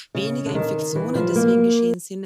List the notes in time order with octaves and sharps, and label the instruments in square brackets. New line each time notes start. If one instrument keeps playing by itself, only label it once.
[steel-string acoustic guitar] C#3
D3
D#3
E3
F3
A#3